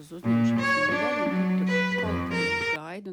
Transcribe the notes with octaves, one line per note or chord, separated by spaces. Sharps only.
A#2
C#5
D4
F#3
B4
F2
A#4